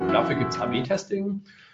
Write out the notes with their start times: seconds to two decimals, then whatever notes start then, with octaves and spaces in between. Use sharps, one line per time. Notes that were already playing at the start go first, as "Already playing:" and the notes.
Already playing: F#2 E3 F#4
0.09 E4
0.64 B2